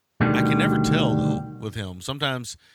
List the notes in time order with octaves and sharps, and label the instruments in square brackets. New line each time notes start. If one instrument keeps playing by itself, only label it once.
[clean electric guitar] D2 B2 D3 D#3 G3